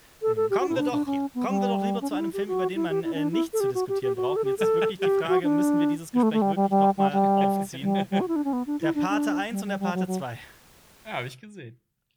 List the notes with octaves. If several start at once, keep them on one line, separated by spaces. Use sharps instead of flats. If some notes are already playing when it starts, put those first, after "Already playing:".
A4
A4
G4
F#4
E4
D4
D4
C#4
B3
G3
C#4
D4
E4
G4
F#4
E4
G4
E4
C#4
D4
E4
A4
G4
F#4
G4
G4
F#4
A4
G4
A4
G4
F#4
D4
B3
A3
A3
G3
G3
G3
G3
G3
G3
G3
F#4
E4
D4
C#4
B3
D4
E4
D4
D4
G3
G3
G3
F#3
F#3